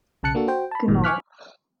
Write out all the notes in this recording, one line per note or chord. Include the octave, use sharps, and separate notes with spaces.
B1 C#3 A5 F#6 C#7
A#3 D4 F#4 A4
F#4 C5 G5
A5 B5
G1 A#2 D#3
G#5 C#6 D6 F6 F#6 B6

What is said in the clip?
Genau